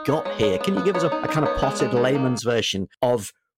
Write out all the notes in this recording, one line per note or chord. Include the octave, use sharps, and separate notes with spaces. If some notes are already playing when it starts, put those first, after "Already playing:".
Already playing: D#4
B3 C#5
G#3 C#5
G#3 C#5
B3
B3
B3 C#5
D#4
D#4
B3 C#5
G#3
G#3
D#3
A#3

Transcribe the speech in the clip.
got here. Can you give us a, a kind of potted layman's version of